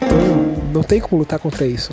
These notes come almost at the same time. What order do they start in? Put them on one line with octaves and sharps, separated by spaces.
C4 A#3 F3 D3 D#3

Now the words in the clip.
Então não tem como lutar contra isso.